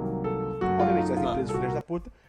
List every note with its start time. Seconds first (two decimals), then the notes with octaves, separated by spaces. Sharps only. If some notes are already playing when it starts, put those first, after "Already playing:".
Already playing: C2 C3 D#3 F#3 A#3
0.24 A4
0.61 F#2 C#3 A3 F#4
0.80 F4
0.98 D#4
1.17 F4
1.35 C2 A#2 A3
1.49 A4
1.54 F#4
1.65 A#4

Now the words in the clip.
Obviamente, das Ah. empresas filhas da puta,